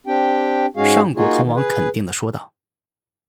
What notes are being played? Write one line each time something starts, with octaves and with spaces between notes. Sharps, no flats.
C4 D4 G4 G5
G#2 G#3 C#4 F#4 G#4 F5
A#3 D#4 F4 F#4 G#4
D#3
G#4 B4